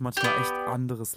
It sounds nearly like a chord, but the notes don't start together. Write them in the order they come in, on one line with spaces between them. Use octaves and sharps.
G4 D5 B3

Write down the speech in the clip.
manchmal echt anderes